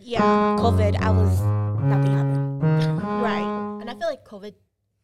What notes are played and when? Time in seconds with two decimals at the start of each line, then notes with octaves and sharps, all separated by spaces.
0.17 G#3
0.58 F#2
0.98 F#2
1.38 G#2
1.79 C#3
2.61 D#3
3.01 G#3